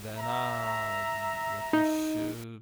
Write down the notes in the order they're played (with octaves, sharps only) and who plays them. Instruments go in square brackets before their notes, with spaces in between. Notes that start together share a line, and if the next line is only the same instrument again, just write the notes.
[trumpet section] E5 A#5
[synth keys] D#4